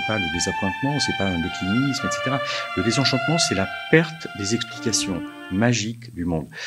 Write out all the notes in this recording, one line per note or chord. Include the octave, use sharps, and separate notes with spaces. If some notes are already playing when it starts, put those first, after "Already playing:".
Already playing: G5
A5
G5
F5
D5
F5
G5
F5
D4
F4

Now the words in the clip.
pas le désappointement, c'est pas un déclinisme, etc. Le désenchantement, c'est la perte des explications magiques du monde.